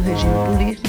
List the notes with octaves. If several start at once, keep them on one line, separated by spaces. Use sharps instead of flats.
G#2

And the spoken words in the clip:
regime político